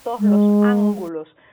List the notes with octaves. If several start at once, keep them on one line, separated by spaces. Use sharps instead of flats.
G#3